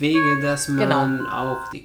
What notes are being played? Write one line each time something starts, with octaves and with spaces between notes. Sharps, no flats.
C#5 G#6
G6
G6
F#6
F6
F#6
C6
A#5
A#5